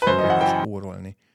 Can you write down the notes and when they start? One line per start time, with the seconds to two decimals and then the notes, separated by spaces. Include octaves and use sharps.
0.02 B4
0.07 F#2 C5
0.18 D#5
0.24 E3
0.30 F#5
0.41 E3 G5